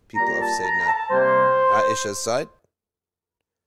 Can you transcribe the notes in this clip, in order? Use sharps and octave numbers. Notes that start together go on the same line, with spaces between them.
A#2 G3 A#3 A#5
A5
A#5
A#5
A5
C3 G3 A#3 C5